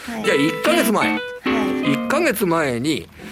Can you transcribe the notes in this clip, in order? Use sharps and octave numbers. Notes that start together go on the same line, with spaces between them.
A4 B4
A#3 C4 E4
A3 D#4 C5 F#5 A5
B4
C4 D4 F#4 G#4
A#3 C5 D#5